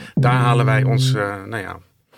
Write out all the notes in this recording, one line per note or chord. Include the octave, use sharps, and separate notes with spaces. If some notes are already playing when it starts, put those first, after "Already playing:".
C3